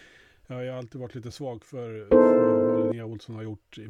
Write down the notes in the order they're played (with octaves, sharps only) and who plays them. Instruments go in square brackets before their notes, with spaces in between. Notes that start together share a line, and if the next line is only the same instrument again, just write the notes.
[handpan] B3 D#4 E4 A4 A#4 C5